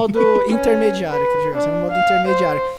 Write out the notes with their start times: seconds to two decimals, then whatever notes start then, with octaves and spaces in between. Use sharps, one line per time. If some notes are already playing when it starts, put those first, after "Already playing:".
0.16 B4
0.52 C#4
1.11 B4
1.56 D4
1.91 F5
2.28 C5